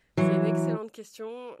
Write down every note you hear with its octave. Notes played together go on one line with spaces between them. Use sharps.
E3 F#3